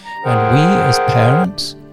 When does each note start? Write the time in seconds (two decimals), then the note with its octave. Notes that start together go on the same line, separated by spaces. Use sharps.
0.05 A#5
0.25 G#4 A#4 C5 F#5 G5